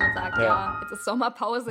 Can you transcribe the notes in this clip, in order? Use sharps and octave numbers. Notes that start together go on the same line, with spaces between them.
A#6
F#6
F6
D#6
D#6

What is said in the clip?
man sagt, ja, ja jetzt ist Sommerpause